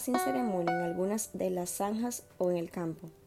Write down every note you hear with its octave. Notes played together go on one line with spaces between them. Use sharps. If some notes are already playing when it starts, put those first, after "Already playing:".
F#4
F#5